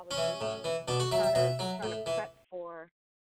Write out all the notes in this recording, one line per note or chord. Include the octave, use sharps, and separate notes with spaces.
C#4
E3
A2
E3
B2 D4
F#4
F#3 E5
E5
B2 E5
F#3
A2
E3